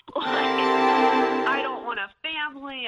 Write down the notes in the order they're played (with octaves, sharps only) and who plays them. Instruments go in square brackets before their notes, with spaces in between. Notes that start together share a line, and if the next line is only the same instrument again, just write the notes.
[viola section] D3 C4 E4 G4 A#4 A5